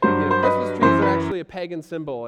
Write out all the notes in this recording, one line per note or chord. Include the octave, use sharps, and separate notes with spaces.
G2 F#3 C5
C5
B4 D#5
F#2 E3 C5
B4